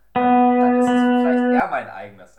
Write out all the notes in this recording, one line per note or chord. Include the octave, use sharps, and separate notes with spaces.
B3
B3